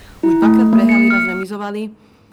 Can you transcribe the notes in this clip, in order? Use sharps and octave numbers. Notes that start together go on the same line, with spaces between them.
E4
A3
A#3
C#7
F6